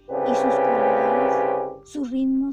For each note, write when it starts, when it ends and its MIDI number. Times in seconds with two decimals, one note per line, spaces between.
0.11 1.76 36
0.11 1.76 49
0.11 1.76 60
0.11 1.76 61
0.11 1.76 67
0.11 1.76 71